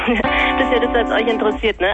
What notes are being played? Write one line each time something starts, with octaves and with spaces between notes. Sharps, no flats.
C4 D4 F#4 D5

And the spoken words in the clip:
das ist ja das, was euch interessiert, ne?